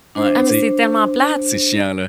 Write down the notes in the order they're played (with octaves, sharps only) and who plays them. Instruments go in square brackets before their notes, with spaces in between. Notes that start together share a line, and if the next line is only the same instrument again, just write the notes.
[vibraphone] D4 C5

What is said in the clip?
Ouais, Ah, mais c'est tellement plate. c'est chiant, là.